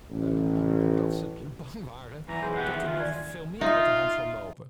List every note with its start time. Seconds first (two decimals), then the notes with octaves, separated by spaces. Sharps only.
0.10 A1
2.28 E2 E3 A#5
2.42 B1 G#4 C5
2.56 B3 G4 F#5
2.72 E2 D#3 E5
2.86 F4
2.99 D5 G#5
3.61 D#4 F4 E5